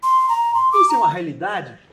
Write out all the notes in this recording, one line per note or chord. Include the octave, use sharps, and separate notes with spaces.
C6
A#5
C6
D6
A#5